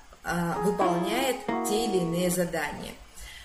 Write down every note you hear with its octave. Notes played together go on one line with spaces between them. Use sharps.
G#4 A#5
E4 F4
A#3 E4 F#4